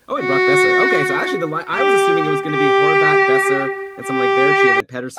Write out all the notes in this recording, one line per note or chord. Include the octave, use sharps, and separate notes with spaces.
F#4
G4
G4
G4